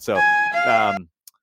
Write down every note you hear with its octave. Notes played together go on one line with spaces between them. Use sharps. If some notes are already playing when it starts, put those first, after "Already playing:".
G#5
F5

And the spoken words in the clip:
So, um,